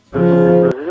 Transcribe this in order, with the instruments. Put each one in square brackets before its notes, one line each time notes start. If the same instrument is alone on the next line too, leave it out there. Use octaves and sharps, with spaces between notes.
[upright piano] C#3 [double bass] F3
[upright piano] C#3
C#3